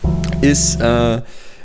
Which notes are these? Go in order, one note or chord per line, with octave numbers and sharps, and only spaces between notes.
C#2 E3 F#3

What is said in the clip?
ist äh,